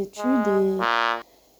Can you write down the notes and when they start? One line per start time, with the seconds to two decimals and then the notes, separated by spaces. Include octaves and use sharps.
0.18 G#3
0.80 A#2